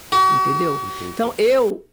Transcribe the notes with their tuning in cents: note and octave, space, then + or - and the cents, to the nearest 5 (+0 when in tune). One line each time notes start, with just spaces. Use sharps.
F#4 +40